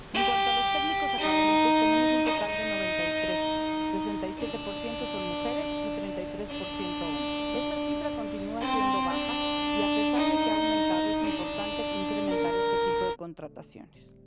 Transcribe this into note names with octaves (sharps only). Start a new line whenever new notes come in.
G4
D#4
D#4
D4
D4
C4
D4
D#4
D4
A#4